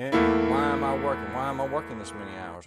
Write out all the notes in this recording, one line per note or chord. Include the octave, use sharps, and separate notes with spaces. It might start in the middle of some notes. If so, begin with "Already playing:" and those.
E2 A3 A#3 E4